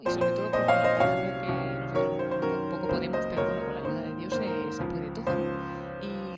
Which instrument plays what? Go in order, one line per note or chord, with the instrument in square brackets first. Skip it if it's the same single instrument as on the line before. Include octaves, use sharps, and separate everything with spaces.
[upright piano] A#2 F3 C4 C5
C5
A#2 F3 C4 C5 D#5
C#5 F5
C5 D#5
D#5
C2 C3 F#3 C#4 C#5 F5
C2 C3 F#3 C#4
F#2 D#3 F#3 C#4 A#4 C#5
C5
C5
F#2 D#3 F#3 C#4 A#4
A#4
C#2 C#3 F#3 A#3 C5
C5 D#5
C#2 C#3 F#3 A#3 A#4 C#5
A#4
G#2 D#3 A#3 C5
G#2 D#3 A#3 C5
A#4
C#2 C#3 F3
C#2 C#3 F3 C5